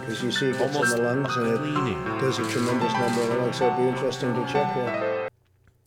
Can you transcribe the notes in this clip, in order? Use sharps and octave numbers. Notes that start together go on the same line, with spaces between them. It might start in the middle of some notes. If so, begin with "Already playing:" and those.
Already playing: C3 E6 G6
G3
F#6 A6
C3
F#3 E6 G6
C3
D#6 F#6
C3
F#3 C6 E6
A2
A2
C3 B5
A5
G5 B5
G3
C3
F#3 F#5 A5
C3
C3
G3 F#5 A5
A2 E5
D#5
A4 C5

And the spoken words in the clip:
because you see it gets Almost in the lungs and it cleaning. does a tremendous number in the lungs. So it'd be interesting to check that.